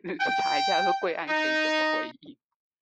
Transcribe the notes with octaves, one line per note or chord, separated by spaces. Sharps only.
G5
D#4